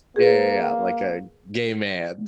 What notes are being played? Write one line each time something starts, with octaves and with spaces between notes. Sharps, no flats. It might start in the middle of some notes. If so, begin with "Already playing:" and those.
A#3 G#4 B4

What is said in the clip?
yeah yeah yeah like a gay man.